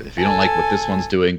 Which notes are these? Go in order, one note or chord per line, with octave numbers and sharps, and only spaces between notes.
A4 G#5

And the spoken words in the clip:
If you don't like what this one's doing,